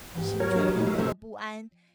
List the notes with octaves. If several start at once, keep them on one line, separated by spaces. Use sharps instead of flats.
E2 G#2 G4
F#3 A#4 C#5
D4 C5 D#5
A#2 G3 A3 D#4 E4
G#3 F#4 E5 F5
C3 A3 C#4 A4 A#4 C5